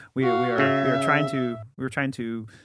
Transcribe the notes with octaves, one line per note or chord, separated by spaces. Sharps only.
F#4 F5
C#3 E5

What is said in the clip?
we we are we are trying to we're trying to